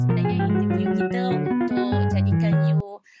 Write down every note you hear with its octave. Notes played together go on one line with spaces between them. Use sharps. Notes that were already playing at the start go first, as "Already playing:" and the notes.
Already playing: B2
F3 A#4
G#4
G#2
G4
G#3
F#4
F#3 F4
F#4
F#3
F#4
F#3
D3 F#4
F#4
B3
F4
B3
F#4
G2 G#4
G2
E3
D#3 C#5